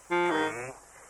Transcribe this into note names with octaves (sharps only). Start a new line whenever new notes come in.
F3
D#3